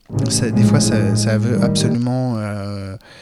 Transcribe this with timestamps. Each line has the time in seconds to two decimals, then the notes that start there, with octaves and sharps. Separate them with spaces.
0.11 A1 A2 C#3
0.52 A#1 A2 G#3
1.51 A2 D#3 G3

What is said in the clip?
ça, des fois, ça, ça veut absolument euh,